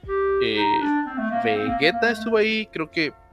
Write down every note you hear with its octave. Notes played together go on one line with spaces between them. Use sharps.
G4
D#4
D4
C4
A3
A#3
A#3
C4
A#3
A#3
A#3
A3
A3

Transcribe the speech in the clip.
eh, Vegeta estuvo ahí, creo que